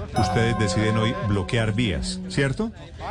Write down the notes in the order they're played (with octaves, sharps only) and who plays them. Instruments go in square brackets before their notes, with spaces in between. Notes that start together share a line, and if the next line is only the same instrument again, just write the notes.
[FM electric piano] G2 [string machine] F#3 [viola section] C5 [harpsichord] F#5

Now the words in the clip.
ustedes deciden hoy bloquear vías, ¿cierto?